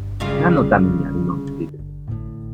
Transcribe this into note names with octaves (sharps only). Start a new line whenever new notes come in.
C#3 G3 F4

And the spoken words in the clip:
何のためにやるのっていう。